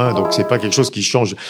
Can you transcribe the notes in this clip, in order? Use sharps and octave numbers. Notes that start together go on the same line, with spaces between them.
F3
G#3
E4